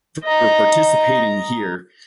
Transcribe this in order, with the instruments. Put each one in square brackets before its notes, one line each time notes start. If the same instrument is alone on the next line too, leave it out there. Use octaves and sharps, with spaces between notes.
[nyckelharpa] D#5 A#5